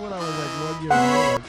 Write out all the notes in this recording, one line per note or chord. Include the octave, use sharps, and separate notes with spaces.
E3 D#5
B3 G#4 C5 C#5 E5 F#5 B5